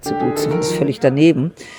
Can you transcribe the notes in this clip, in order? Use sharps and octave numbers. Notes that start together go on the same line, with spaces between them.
D3 G4
D3 G#4
D#3 A4
D#3 A#4
F3